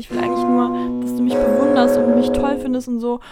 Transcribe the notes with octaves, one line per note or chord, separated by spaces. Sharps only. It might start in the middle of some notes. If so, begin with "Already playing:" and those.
B2 F4
G#2 C#5